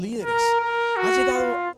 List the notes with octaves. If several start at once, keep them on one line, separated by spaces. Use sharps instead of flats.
A#4
A#4
F#4
F4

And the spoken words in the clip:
líderes. Ha llegado